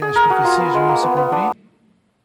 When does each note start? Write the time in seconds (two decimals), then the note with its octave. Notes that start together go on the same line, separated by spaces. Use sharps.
0.02 G#4
0.16 A#4
0.30 F#4
0.44 F4
0.59 B3
0.74 G#3
0.88 A#3
1.03 B3
1.17 B3
1.32 D4